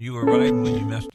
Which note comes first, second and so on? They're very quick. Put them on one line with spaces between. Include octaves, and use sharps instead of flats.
C#4 A4 B3